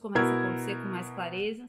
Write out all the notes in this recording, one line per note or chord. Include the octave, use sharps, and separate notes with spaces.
B2 E4 A#4 G#6